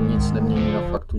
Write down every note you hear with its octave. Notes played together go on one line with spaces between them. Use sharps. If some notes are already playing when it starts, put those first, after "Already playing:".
Already playing: G#2 D#3
D3 F3